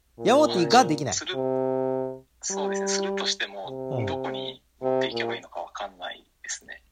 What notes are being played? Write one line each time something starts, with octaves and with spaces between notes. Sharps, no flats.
A#2
C3
G3
C3
C3
A#2